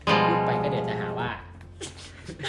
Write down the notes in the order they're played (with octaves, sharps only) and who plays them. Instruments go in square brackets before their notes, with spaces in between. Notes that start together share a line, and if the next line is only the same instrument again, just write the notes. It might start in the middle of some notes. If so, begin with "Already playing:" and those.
[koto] B2 F3 G3 G#3